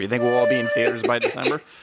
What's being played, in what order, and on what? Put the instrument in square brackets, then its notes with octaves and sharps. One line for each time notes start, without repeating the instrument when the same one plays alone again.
[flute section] D5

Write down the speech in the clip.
You think we'll all be in theaters by December?